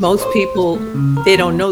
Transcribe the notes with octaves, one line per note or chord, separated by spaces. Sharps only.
C5
A3
C#3
A#4
E2